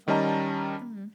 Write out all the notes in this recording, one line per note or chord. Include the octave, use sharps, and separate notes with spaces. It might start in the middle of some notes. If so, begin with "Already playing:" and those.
D#3 G3 C#4 D#5 A5 A#5